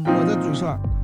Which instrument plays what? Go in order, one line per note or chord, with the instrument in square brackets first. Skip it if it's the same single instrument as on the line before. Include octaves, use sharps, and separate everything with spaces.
[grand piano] C2 A#2 F3 C4 D#4 G5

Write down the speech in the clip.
抹在嘴上。